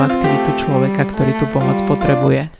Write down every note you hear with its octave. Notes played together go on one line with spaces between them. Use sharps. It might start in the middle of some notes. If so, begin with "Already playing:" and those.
Already playing: C4
F4
A3 G4
G3
A3
G3 F4
F4
D4